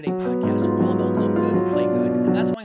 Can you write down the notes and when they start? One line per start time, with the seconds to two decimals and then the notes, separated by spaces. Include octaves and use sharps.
0.07 F#3
0.25 B3
0.43 G#2
0.62 F4
0.81 F#3
0.99 B3
1.17 G#2
1.36 F4
1.54 F#3
1.73 D4
1.91 B2
2.09 B2
2.28 F#3